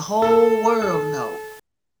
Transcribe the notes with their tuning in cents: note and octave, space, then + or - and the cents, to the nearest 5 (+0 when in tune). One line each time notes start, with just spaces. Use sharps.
A4 +5
A4 -25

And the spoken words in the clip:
whole world know